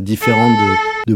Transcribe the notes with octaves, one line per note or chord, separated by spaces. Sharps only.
A4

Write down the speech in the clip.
différente de, de